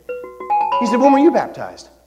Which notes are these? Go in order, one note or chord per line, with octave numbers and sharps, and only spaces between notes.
B4
F#4
F#4
G#5
B4 A5
C#5 B5
F#4 B5
D4 G#5
D4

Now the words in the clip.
He said, When were you baptized?